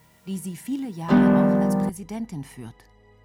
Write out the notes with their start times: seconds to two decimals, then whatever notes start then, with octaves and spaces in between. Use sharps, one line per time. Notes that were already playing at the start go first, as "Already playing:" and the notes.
1.08 D#3 F3 G3 B3 D4